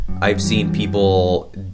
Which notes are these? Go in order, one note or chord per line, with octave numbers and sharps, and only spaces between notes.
F#2
F#2 G3
E3
F#2
F#2
F#2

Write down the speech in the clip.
I've seen people